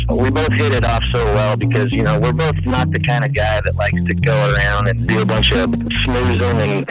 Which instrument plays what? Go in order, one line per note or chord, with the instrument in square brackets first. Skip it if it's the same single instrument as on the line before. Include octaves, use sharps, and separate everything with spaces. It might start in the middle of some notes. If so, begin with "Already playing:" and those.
Already playing: [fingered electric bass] A#1
A#3
G#2
C#4
G#2 B3
A#1
B1
A#2
A#2 C#4
B3
B1 C#4
D#3
F#1 D#3
F#1
F#2 D#3
C#3
F1
F1
F2 F3
C#3
B1
A#2
A#2 F#3
B1
B3
G#1 A#3
G#1
F#2
C#3